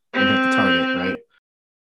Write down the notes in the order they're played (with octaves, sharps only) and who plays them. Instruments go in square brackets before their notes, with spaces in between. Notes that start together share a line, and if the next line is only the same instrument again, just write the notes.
[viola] C4